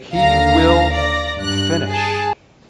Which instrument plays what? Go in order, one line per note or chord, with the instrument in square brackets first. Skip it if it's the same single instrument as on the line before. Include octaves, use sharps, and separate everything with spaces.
[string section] D#2 D3 F5 A#5 A#6
D5 A#6
G2 F#6
G#4 A5